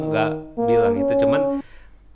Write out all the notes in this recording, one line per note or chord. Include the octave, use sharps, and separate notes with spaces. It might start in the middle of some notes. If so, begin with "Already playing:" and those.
Already playing: D#3
A#3
C#4